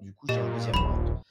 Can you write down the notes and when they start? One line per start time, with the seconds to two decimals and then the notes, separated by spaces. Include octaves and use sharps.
0.29 A#2 G4 D#5 E7
0.74 D#1 A#1 B5 E7